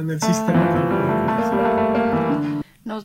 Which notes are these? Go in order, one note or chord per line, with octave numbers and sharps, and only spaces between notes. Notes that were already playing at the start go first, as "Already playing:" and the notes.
A3
F3
E3
F3
E3
G3
A3
A3
A#3
G3
A#3
A3
A3
A#3
E3
D3